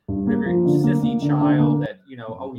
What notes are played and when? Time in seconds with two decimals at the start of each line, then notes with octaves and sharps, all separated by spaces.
0.08 G2
0.27 A#3
0.46 F3
0.65 D3
0.84 A#3
1.03 A#3
1.22 D3
1.41 D3
1.59 A#3